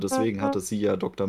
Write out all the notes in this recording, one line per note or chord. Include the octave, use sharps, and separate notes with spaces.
C4
C#4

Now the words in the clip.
Deswegen hatte sie ja Dr.